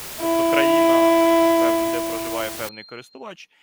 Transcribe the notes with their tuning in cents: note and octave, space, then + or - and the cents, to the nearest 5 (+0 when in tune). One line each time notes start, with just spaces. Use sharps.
E4 +15